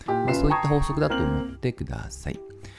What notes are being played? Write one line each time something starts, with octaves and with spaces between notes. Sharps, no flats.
A#2 G4
F#2 C#3 F4 B4 C7 E7
G5 A5 A#5 C#6 D#6 G#6
A#3 C4 F6 F#7